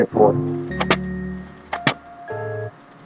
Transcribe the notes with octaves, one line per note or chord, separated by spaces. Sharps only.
G#2 D3 C4 F4 A4
D2 F#3 A#6
F5
A2 G#4 A4 D#5 F5 G#6